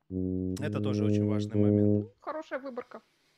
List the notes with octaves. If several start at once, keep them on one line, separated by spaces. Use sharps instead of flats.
F#2
G#2
G#2